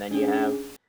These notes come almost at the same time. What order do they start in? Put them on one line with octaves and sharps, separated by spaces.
D4 C#4 G#4